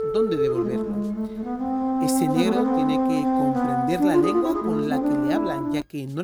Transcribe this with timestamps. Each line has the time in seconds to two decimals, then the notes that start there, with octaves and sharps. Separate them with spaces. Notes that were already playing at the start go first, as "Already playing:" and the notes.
Already playing: A4
0.47 G#4
0.54 F4
0.63 G#3
0.69 A3
0.84 G#3
1.14 A3
1.35 A3
1.44 B3
1.58 C4
2.34 B3
2.43 A3
2.53 B3
2.63 C4
3.23 C4
3.53 B3
3.98 D4
4.13 F4
4.22 G#4
4.33 F4
4.43 E4
4.53 G#4
4.62 A3
4.87 C4
5.02 D4
5.32 E4
5.62 D4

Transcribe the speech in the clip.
dónde devolverlo. Ese negro tiene que comprender la lengua con la que le hablan, ya que no